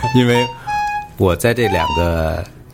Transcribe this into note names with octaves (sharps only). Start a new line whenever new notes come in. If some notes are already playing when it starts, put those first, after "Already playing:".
A5
A#5
G#5
G5
A5
B5
A#5